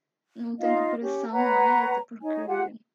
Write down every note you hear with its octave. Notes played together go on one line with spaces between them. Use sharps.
D#4 F4 D#5 F5
C#4 G4
B4 C#5 F#5 A#5
D#4 C#5 G#5
F4 G4 F#5 G#5